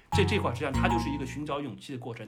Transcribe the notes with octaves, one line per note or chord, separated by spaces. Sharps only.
F#2 C#3 E3 G#5 A#5
C2 A#2 F3 A#3 A#5 C6
G#5 A#5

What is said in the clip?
这这块实际上他就是一个寻找勇气的过程。